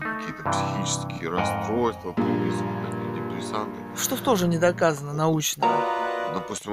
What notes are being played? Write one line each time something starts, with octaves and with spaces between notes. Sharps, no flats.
A3 D#4
G2 C3 E3
F2 G#2 A#4 D#5 F#5
A#1 G2 A#2
A#3 F4 F#4 A#4 B4 D5 D#5 A#5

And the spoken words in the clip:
какие-то психические расстройства приписывают, антидепрессанты. Что тоже не доказано научно. Допустим,